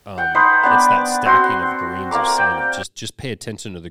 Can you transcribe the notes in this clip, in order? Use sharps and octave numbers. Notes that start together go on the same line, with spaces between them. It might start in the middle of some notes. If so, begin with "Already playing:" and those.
F#5 G5
D#4 B4 C5 D#6
B3 D4 D5
C4 F#4 C6
A#3 D5 A#5 D6
G5